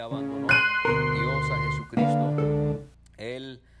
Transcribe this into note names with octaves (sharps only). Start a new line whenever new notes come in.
C#3
C6 F#6 D#7
D2 B2 A#4
D3 A#3 B4 F5
C#2 A4